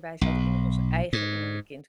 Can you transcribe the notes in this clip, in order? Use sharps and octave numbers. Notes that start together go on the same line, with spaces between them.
B1
G#2